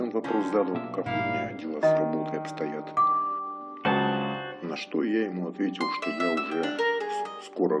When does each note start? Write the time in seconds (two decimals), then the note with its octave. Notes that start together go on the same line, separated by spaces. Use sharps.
0.24 D3 F3 C#4
0.74 B1 A#3 E5
1.06 A#1 G#2 B2 G3 A#3 E4 F5
1.83 D#3 D#5
2.97 F#5 D6
3.85 C#2 C#3 F#3 F#4 B4 C5 G5 A5
5.81 C6
6.02 E5
6.20 E5
6.37 E6
6.51 G5
6.63 D4
6.79 A#4
7.00 G#4
7.25 D#5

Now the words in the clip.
он вопрос задал, как у меня дела с работой обстоят. На что я ему ответил, что я уже скоро